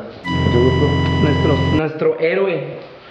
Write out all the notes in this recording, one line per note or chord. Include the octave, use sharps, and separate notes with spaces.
F2 C3 D#3 B5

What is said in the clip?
Mucho gusto. Nuestro, nuestro héroe.